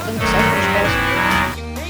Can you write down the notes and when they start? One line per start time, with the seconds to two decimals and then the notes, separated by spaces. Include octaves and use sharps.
0.19 F#2 D#3 F#3 A3 A4
0.50 G2 F#3 G3 G4
0.82 A2 E3 E4
1.13 E2 B2 F#3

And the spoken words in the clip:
bringt es auch keinen Spaß.